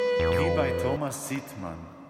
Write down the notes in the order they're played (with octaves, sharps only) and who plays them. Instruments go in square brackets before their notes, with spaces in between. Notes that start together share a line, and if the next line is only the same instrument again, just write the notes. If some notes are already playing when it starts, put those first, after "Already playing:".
Already playing: [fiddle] B4
[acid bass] E2
F2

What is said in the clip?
wie bei Thomas, sieht man,